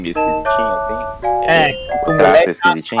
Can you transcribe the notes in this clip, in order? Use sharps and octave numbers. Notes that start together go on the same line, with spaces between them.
D#4 A#4 D#5 A5 E7
C#5 E5 A5 D6 F#6
F#4 D5 F5 G#5
C5 F7 G7
D5 F#5
D5 D#6 A6